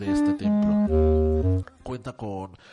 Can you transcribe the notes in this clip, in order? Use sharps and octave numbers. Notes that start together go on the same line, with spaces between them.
D4
G#3
D#2
F#2